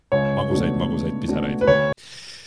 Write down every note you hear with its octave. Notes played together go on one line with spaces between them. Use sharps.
C#2 C#5
B2 A3 D4 F#4
C#2
B2 A3 D4 F#4
B4
D2 C#5